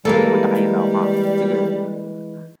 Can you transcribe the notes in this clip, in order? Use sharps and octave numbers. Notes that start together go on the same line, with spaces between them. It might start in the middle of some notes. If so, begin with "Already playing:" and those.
E3 G3 G#3 A#3 A4